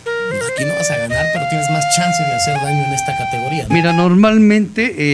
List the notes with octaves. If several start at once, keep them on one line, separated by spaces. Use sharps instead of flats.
A#4
C5
A#4
C5
D#5
D5
D#5
F5
G#5
G5
G#5
G#5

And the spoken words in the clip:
pues aquí no vas a ganar, pero tienes más chance de hacer daño en esta categoría. ¿no? Mira, normalmente